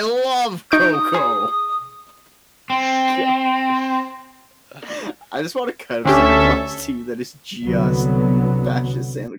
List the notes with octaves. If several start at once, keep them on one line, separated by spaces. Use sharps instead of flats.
D#4 C#6 G6 D7
D#6
G#4
C4
D2 D3 C#4 D4 G4 A4 E5
C2 D3 F#3 B3